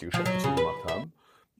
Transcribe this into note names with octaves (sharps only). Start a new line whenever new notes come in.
F3
F#3
C#3
B4
E5